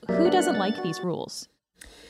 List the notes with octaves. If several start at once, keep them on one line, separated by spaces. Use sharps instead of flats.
F#3 G3 A#3 A#4 D5 E5
B3 D4 F#5 F#6
A6
F#4